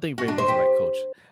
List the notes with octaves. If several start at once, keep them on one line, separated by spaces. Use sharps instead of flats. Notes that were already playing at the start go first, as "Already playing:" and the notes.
F#4
D4
C5
G4